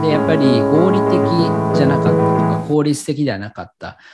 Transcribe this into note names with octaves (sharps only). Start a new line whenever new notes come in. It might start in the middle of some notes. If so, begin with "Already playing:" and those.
Already playing: A2
G#3 C#4
A2
G#3 C#4
A2
G#3 C#4
A2
G#3 C#4
A2
E3 G#3
A2
E3 G#3
A2
E3 G#3
A2
E3 G#3